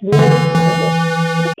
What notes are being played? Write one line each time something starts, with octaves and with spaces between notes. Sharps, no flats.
D3
E3
E3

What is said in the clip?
gue deh Hmm? gitu. Itu